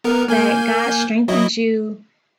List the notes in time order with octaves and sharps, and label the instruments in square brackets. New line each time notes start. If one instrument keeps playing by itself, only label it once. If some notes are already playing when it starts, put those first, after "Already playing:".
[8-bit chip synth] B3 A#4
A#3 G#5 G6
F#3 E4 D#5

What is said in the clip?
that God strengthens you,